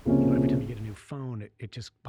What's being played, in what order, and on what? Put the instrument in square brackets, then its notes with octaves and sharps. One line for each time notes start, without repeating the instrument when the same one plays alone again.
[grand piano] C#2 C3 F3 A#3 C#4